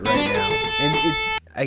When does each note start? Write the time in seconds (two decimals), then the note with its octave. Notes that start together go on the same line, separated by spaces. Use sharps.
0.06 B3
0.16 D4
0.26 B4
0.36 A4
0.51 A4
0.65 A4
0.94 A4